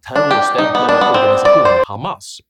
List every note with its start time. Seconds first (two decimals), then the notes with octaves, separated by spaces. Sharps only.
0.16 D4
0.31 G4
0.58 D#4
0.75 B3
0.89 D4
1.01 B3
1.14 C4
1.45 D5
1.65 C5